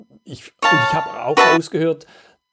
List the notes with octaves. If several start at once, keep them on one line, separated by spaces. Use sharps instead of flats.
C#5 F5 A5
F#4 B4 E5 A5